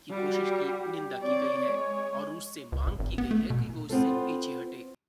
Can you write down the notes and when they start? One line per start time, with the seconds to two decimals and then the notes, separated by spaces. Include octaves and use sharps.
0.10 G3 F#4 G4
1.20 C4 C#5 D5
1.66 G#3
2.72 C#2
2.86 A1
2.99 G#1
3.18 B3
3.31 A3
3.50 B2
3.89 B3 C4 F4 A4